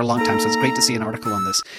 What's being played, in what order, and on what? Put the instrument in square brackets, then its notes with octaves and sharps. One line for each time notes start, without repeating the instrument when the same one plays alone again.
[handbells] A#3 D#4 A4 [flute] A#5
[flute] E6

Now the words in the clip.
a long time. So it's great to see an article on this.